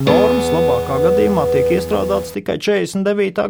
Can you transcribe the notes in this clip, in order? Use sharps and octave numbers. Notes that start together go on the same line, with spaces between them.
E2 B3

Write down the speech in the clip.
Normas labākā gadījumā tiek iestrādātas tikai 49.